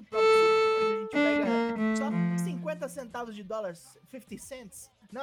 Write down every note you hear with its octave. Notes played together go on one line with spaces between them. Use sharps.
A4
D4
A#3
A3
F3